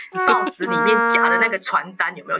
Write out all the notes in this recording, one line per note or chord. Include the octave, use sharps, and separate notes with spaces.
F#4
A#3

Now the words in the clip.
报纸里面夹的那个传单，有没有？